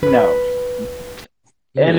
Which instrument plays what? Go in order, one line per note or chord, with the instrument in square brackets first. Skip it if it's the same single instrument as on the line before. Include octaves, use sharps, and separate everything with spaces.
[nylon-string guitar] B4